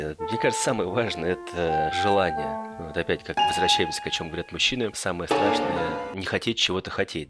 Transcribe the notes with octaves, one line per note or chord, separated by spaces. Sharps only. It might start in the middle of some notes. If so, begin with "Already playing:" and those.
A4
F4
G5
A3
G#5 F7
D4 A4 C#5 G#5
A#3 D4
C#2 C4
B4 F5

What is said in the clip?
мне кажется, самое важное– это желание. Вот опять, как возвращаемся к о чем говорят мужчины, самое страшное– не хотеть чего-то хотеть,